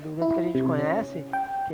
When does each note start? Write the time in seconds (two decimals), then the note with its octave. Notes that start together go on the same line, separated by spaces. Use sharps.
0.22 E4
0.55 C3
0.79 C#4
1.33 G5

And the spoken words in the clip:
do jeito que a gente conhece, que